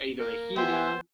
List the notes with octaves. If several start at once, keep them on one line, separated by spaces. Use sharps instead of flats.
A#3 A#4
B3 G4 C5 E5 G#5 C6